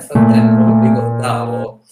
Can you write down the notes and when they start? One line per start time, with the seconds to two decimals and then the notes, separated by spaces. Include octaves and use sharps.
0.15 A#2 A3